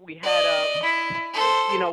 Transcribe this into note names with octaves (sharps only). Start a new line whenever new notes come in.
D5 D#5
E4
A4 C5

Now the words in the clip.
we had, uh, you know,